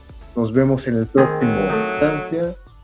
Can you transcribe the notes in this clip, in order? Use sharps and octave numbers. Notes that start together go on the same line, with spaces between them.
D#3 C4 G#4
F#3
A3 D#4